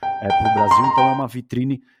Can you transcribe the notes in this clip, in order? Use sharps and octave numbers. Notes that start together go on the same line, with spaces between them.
G5
G5
G5
A#5
C6
A#5
G5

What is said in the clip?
é, para o Brasil, então é uma vitrine